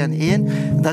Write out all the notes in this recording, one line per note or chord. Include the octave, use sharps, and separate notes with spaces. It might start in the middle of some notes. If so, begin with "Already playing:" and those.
Already playing: D#3
C#3 G#3
C3 D#3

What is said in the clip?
en 1. En dat